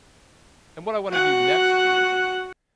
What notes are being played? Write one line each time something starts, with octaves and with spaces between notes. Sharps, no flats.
F#4 F#5